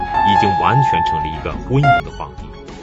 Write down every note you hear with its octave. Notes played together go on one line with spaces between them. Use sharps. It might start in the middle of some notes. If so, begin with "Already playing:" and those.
Already playing: G#5
A5
G#5
F5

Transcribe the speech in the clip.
已经完全成了一个昏庸的皇帝，